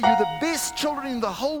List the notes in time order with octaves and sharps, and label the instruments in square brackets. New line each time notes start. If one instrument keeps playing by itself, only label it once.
[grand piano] F5 F#5 A#5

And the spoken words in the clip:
you're the best children in the whole